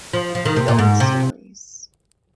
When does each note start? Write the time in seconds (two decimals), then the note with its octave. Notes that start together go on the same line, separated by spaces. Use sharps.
0.13 F3
0.35 F3
0.45 D#3
0.56 C3
0.68 A#2
0.79 G#2
1.00 C3